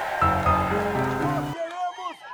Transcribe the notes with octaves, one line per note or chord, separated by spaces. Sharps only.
F#1 E6
F#1 D#6
G#3
C3
D3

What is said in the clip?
Nós queremos